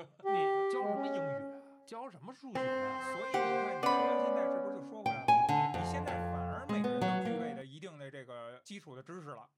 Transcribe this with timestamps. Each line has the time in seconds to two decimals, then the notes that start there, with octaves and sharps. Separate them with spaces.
0.25 G4
0.81 G#3
0.95 C#4
2.55 C4 C5
3.34 A#3 G4 F#5
3.83 B3 C#4 D5 B5
5.06 G5
5.28 G#5
5.49 D3
5.74 F2
6.07 F2
6.69 G#3
6.84 B3
7.01 F#3
7.25 A#3